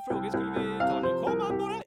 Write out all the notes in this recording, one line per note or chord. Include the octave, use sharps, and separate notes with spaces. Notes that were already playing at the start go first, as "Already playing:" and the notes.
Already playing: G5
C2
C2
C2
C3 F5
F3 C5
C2 A#4
C2 G4